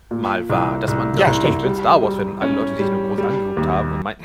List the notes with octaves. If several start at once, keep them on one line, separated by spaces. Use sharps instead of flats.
A#2
C2
C2
C2
G3
G3
C#4
G3
G3
D#2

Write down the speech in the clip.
mal war, dass man Ja, gesagt stimmt. ich bin Star Wars-Fan und alle Leute, die ich nur groß angeguckt haben und meinten,